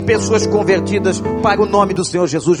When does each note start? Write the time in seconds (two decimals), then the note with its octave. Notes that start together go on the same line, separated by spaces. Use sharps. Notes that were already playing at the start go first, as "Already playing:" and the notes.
Already playing: G2 E3
0.14 G2
0.41 E3 A4
0.69 G2
0.98 A3
1.25 E2 A4
1.53 G3
1.81 G3